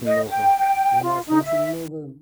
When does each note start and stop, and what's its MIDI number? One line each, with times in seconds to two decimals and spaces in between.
0.05 0.20 75
0.29 0.99 79
1.03 1.19 65
1.27 1.42 63
1.42 1.69 76